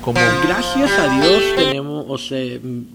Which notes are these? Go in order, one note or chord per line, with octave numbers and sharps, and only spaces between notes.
F3
G3
A3
C4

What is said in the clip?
¿Cómo? Gracias a Dios tenemos, o sea,